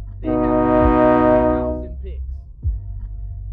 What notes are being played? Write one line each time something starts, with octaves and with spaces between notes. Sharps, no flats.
B2 D#4